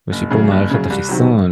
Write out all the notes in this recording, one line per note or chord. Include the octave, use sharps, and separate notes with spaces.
F#1
F#2 C#3
F#1
F#2 C#3
C2
C3 D#3 F#3